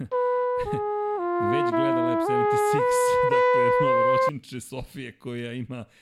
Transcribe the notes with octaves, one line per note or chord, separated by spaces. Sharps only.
B4
G#4
F4
E4
G#4
B4
B4
C5